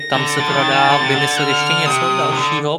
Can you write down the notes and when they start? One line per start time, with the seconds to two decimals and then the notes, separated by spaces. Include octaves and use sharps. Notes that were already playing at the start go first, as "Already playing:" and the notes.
Already playing: A#6
0.15 D3
0.39 D3 A6
0.48 F3
0.57 D#3
0.72 D#3
0.89 D3
1.01 C3
1.13 D3
1.38 F6
1.86 C3 D#6
2.30 D#3
2.35 D3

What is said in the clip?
Tam se teda dá vymyslet ještě něco dalšího,